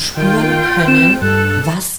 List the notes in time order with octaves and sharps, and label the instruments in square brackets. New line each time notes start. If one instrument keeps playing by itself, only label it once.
[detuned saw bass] D#3 [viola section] F4 G5
[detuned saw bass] C4 [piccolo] E7
[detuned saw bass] G2 [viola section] A4 [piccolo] F#6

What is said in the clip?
spüren können, was